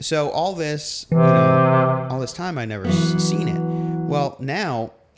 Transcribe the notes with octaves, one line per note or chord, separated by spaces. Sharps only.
C3 E3
E3 F#3 B3